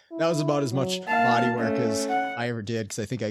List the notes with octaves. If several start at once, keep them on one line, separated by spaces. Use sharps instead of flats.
E4
F#3
A#3 F5 A5
A3 C#4
F#5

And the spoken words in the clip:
that was about as much body work as I ever did because I think I